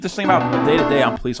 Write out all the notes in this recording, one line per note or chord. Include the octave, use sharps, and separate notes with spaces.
D4
B2 C4
D4
B2
C4 E4
A3
D4 E4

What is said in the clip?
just think about a day to day on police